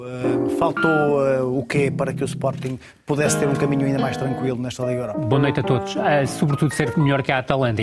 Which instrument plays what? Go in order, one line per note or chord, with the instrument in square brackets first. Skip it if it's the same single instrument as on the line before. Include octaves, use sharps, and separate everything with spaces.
[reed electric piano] C#4 D4 F4 G4 C5
G3 E4 D6 F6
A#3
C3 E3 F#3 G3 A#3
[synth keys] D#3 G#3 [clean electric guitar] A#3
[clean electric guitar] A#3 B3
[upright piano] D#5
D#4
D3
A5
G3
G3
A1
D#6
A#6
A#4
B5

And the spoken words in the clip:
Uh, faltou uh, o quê para que o Sporting pudesse ter um caminho ainda mais tranquilo nesta Liga Europa. Boa noite a todos. Uh, sobretudo ser melhor que a Atalanta.